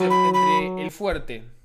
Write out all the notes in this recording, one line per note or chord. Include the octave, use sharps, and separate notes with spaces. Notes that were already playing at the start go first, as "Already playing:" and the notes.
Already playing: F#3
B5
B5